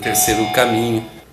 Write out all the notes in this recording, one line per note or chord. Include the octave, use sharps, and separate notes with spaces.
E5 F#5